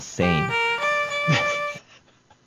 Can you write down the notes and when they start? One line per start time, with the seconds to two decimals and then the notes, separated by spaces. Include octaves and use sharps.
0.21 G4
0.50 A#4
0.80 D5
1.10 D5